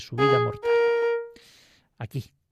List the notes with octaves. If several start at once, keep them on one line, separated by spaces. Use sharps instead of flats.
G#4
A#4